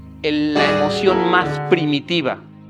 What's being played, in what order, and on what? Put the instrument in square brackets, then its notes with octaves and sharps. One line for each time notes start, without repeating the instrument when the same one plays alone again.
[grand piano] A1 G3 D5 [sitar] F#4 G#4
[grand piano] A#3 E4 A4
D3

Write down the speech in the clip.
la emoción más primitiva